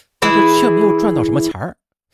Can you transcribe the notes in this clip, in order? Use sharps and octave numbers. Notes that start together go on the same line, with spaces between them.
E3 E4 G#4 B4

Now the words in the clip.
但是却没有赚到什么钱儿，